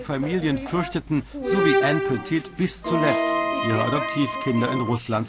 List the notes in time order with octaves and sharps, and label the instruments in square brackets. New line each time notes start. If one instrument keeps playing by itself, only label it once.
[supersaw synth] G4
[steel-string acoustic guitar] A#3 E4 A#4 [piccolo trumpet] D#5 [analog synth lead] C6